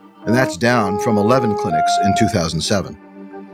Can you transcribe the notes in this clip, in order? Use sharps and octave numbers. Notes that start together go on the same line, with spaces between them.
D#4
G#4
F5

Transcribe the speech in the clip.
and that's down from 11 clinics in 2007.